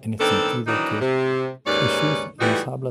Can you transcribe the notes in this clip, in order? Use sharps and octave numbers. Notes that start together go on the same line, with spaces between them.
D#3 B3 C4 D4 A4
D#3 E3 F#3 D4 D#4
C3
D#2 G#2 C#4 B4 C#5 D5
E3 F3 G3 A3 D#4 F#4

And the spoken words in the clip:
en el sentido que Jesús nos habla